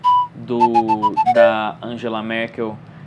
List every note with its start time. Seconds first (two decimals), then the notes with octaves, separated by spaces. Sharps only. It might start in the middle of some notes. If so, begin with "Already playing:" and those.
0.04 B5
0.60 A5
0.74 G#5
0.88 A5
1.02 B5
1.16 A5
1.26 F#5
1.35 D5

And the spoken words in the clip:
do, da Angela Merkel